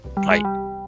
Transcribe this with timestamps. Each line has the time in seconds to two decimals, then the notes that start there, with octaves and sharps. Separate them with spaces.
0.17 G3
0.31 G#3
0.45 G3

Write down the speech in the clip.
はい。